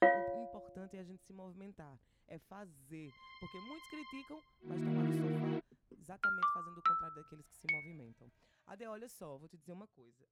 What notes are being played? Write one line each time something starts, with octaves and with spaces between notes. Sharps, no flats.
F4 C#5 F5
C6
D#3 A#3 E4 F#4
F6
D6
E6
C#7